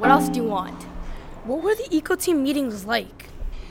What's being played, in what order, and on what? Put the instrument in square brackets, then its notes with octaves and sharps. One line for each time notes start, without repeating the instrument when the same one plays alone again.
[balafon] F3 B3 C4 D4 G#4 G5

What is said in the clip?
What else do you want? What were the eco team meetings like?